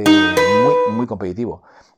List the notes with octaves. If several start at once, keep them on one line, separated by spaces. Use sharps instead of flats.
D#4
B4